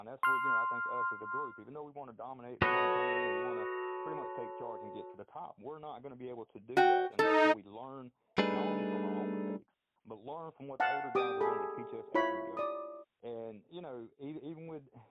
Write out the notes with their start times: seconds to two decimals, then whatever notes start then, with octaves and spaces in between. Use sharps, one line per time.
0.23 C6 F6
2.62 F#4 A4 B4 C#5 D#5
6.77 F#4 G5
7.19 D#4 A4
8.38 G3 A3 D4 D#4 G#4 B4
10.80 F5 F#5 A5
11.15 G4 D6 D#6
11.40 G#4 A4 B5
12.15 E4 F4 C#5 B5
12.57 D5 D#6